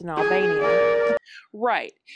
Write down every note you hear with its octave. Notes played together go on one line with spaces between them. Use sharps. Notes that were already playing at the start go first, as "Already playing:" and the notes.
G#4
A#4 D5